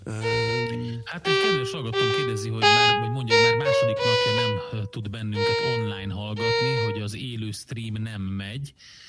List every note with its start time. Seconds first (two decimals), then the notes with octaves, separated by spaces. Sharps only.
0.23 A#4
1.26 G4
1.94 G4
2.63 G#4
3.31 A#4
3.65 C#5
3.99 B4
5.36 A#4
6.39 A#4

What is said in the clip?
Hát egy kedves hallgatónk kérdezi, hogy már, vagy mondja, hogy már második napja nem tud bennünket online hallgatni, hogy az élő stream nem megy.